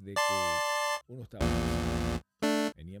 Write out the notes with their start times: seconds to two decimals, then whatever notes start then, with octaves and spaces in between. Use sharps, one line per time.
0.16 D5 A5 C6
1.40 A#1 E2 A#2
2.42 A3 D4